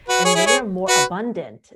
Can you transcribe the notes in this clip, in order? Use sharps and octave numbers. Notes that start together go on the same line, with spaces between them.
F#4 B4
G#4 C#5
E4 G#4
G#4 C#5
F#4 B4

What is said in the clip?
and they are more abundant.